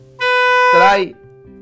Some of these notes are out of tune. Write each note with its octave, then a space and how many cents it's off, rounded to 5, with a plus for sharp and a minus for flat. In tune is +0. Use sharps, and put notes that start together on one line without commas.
B4 +15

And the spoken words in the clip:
trae